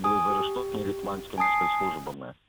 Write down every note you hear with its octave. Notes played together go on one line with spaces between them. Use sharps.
G#5 D#6
G4
G#5 A5 D#6 C7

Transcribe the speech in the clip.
були заарештовані літманськими спецслужбами.